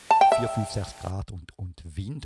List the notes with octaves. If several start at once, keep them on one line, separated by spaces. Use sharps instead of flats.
A5
G5
E5